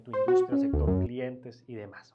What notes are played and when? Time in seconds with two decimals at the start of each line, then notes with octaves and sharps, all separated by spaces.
0.13 C5
0.28 F#4
0.52 C#4
0.73 D2
0.87 F#2